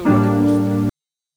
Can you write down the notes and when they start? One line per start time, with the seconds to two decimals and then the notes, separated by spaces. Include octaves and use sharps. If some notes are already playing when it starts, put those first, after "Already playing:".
0.05 A2 G3 A#3 D4